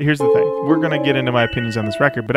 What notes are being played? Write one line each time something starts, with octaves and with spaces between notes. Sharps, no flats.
C#4 A4 C5 G#5 C6
D#4 E4 C5
C#5 D5 G#5
F#6 A#6 E7 F#7
E4 E5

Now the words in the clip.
Here's the thing: we're gonna get into my opinions on this record, but